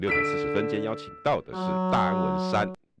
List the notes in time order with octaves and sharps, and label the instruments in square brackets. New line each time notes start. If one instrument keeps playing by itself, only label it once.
[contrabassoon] D3 [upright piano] E6 B6 D7
[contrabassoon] F#3